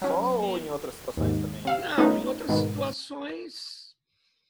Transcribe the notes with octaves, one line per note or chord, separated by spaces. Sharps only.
F#3 C#4
D#2 G#2
C3 F5 E6
A3 B3 C#4 D#4 F4 B4
G#2 B2 D#3 B3